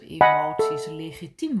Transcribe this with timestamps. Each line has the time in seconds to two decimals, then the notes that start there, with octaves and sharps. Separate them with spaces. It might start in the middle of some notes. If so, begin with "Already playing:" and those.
0.21 D#5 F#5 G#5 B5
0.59 A4